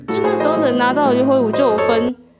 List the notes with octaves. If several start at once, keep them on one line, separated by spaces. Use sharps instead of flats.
A2 F#4 A4
A2 G#4 C5
E3 C5 D#5
A2
A2
F#3
A2
A2
F#3
F#3 C5 D#5
F#2
A4 C#5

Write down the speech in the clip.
就那时候能拿到优惠，我就有分